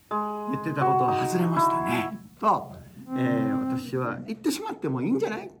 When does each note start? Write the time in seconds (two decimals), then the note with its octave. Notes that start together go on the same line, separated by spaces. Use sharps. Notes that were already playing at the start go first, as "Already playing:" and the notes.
0.11 G#3
0.81 F#4
1.08 D#4
1.56 E4
3.06 C4